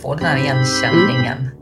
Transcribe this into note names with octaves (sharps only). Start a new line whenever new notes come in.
G#2 C4 G4 B5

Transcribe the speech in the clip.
få den här igenkänningen mm.